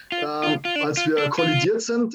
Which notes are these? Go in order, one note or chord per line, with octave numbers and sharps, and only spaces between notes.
F4
F4
F4
D4
F4
D4
F4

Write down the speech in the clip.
ähm, als wir kollidiert sind.